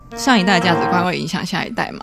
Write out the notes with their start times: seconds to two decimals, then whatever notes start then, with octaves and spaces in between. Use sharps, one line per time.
0.12 A#3
0.61 A2 C4 C#4 C5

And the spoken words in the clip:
上一代价值观会影响下一代嘛？